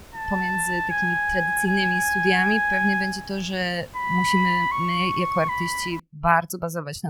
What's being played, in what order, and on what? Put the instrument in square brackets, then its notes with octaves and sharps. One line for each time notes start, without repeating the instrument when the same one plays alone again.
[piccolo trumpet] A5
G#5
G#5
B5
C#6
B5